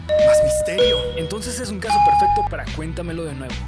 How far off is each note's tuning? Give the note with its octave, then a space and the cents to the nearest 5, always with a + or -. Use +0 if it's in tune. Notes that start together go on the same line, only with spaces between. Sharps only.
D#5 -35
B4 -5
G#5 -15